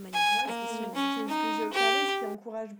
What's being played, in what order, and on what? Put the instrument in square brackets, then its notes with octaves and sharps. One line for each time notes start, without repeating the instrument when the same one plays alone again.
[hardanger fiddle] G#5
A#3
C#4
D#4
G4